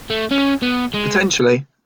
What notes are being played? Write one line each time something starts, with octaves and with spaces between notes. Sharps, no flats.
A3
C#4
B3
G#3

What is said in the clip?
Potentially,